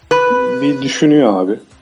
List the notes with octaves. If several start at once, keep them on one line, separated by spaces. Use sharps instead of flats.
B4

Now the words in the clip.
Bir düşünüyor abi.